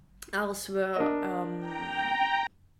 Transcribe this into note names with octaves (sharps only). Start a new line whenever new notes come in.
D4 A#4 D#5
G5 A#5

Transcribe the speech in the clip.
als we um,